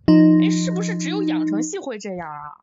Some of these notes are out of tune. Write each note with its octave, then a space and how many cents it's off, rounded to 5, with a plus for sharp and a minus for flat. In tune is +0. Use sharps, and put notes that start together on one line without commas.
F3 +0 D#4 -5